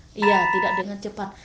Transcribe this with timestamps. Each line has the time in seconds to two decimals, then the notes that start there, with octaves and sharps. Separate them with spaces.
0.22 A#5 B5 A6 B6 E7 F7